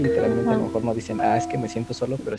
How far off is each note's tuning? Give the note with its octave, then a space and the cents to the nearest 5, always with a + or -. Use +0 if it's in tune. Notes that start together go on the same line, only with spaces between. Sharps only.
A#4 +5
F5 +30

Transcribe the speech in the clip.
literalmente a lo mejor no dicen, ah, es que me siento solo, pero